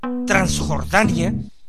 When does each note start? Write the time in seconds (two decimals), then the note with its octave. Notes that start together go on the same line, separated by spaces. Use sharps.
0.03 B3
0.34 D2
0.60 D#2
1.04 F#2 B2 D#3 A#3
1.16 F1 C2 G#2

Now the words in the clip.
Transjordania